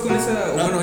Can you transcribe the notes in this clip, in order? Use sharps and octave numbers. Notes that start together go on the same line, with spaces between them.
B2 A#3 F#4 A#4
F#3 A#3